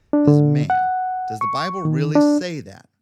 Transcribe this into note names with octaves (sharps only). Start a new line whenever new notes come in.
D4
D3
F#5
C#6
D#3
D4